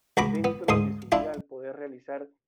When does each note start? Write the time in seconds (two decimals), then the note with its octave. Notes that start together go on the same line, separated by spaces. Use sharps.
0.17 C#2 F#4 A#5 B5 D6
0.44 B3
0.69 D2 G#2 C6 D#6
1.12 D4 E4 F4